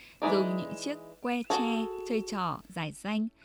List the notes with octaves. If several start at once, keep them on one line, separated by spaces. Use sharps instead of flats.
E3 G#3 D#4 D5
F#4 G#4 A4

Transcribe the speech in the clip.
dùng những chiếc que tre chơi trò giải danh